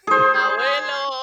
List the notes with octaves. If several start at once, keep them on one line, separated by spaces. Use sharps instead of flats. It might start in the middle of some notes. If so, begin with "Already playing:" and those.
G#4 C5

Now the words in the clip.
¡Abuelo!